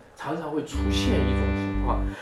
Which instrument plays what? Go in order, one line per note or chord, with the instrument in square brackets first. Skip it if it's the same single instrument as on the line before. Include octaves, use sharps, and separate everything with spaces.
[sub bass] C#2 [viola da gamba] G2 D4
[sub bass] C#2
G#1